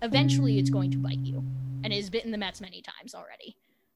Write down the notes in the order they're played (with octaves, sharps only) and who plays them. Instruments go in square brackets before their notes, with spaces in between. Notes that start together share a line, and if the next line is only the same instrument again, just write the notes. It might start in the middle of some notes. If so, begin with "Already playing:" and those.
[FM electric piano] C3 C#4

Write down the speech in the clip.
Eventually, it's going to bite you, and it has bitten the Mets many times already.